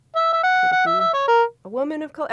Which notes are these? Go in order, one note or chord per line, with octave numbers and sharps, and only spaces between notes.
E5
E5
F#5
F#5
E5
E5
C#5
A#4